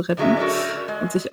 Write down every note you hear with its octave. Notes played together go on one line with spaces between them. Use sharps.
A2 D3 F#3 G#3 C#4 E5
F#4 A4 A#4 C#5 D5
G#3